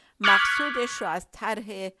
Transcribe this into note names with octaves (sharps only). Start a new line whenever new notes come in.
C#6 D6 F6 F#6 G#6 B6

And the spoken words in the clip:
مقصودش رو از طرح